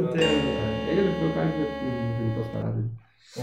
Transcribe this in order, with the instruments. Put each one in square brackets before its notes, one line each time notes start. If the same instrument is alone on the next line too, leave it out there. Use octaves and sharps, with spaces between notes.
[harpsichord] D2 A#5 [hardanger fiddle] C#4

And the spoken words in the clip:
Não tem. É, ele foi o cara que inventou as paradas.